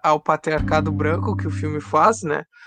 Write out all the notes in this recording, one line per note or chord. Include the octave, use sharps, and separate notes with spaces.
G2 C4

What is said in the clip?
ao patriarcado branco que o filme faz, né?